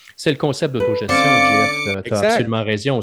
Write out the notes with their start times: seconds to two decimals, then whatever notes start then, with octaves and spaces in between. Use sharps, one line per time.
0.80 A4 B4
1.09 D3 C4 C#4 D5 F5 D6 C#7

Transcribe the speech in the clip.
c'est le concept d'autogestion, Jeff. Euh, tu as absolument raison.